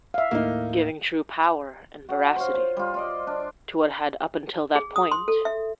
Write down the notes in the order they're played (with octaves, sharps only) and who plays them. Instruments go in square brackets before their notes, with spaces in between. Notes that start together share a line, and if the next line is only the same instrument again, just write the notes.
[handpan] E5 F5
[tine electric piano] D#2 A2 [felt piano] A#3 D#4
[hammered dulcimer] F#4 F#5
C5 C#5 F5
F4 C5
G3 F4
F4 D5 D#5
D4
[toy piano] G#4
D#6
C6
A4
E5